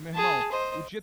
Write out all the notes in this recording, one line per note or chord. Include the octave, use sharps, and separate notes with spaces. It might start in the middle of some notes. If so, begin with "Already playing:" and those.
G#4 A5
C5 D#5